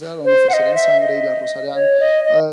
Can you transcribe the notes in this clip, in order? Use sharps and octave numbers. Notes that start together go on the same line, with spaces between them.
C5
F#5
D#5
E5
D#5
C#5
D#5
D#5